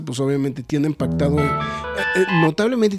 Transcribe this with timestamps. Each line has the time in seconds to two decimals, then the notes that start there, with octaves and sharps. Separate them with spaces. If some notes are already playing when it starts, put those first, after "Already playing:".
1.00 E2
1.37 D2 A4 E5 C#7
1.60 D6 G#6
1.84 B4
1.98 A5 F#6 G#6 A6
2.28 G#5 A5 B5 C6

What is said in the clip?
pues obviamente tiene impactado, eh, eh, notablemente